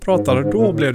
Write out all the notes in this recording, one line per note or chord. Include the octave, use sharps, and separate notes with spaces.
G#2
G2
G#2
A#2
A2